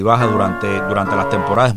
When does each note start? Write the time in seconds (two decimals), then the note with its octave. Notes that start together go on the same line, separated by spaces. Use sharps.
0.19 A#2 A3 C#4 F4 C#5
0.63 D3
1.05 C#3 A#3 E4 A#4 E5